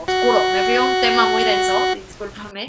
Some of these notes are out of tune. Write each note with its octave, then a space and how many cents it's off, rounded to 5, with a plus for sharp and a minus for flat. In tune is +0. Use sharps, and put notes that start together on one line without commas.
F#4 +5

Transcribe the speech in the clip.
oscuro. Me fui a un tema muy denso, discúlpame,